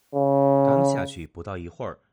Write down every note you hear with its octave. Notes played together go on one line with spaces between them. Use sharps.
C#3